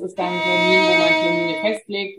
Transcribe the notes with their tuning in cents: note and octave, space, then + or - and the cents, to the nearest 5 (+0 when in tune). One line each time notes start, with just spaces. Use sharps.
D#4 +35